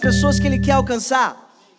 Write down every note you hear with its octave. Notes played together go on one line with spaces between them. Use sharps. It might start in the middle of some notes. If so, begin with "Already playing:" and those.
D2 A2 G3 A6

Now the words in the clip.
pessoas que Ele quer alcançar.